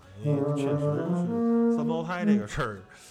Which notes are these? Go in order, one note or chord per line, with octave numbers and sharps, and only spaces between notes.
D3
C#3
D3
C#3
D3
D3
E3
F#3
F3
A#3
G#3